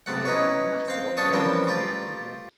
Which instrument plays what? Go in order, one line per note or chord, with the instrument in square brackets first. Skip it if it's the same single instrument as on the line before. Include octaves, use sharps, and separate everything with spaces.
[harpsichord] B1 C3 A3 F#5
C#4 D#4 E4 B4 C#5
C4 F5
B1 C#4 D4 A4 C#6 D#6
E3 F3 G3 C4 C#4 A#4
A3 F4 G4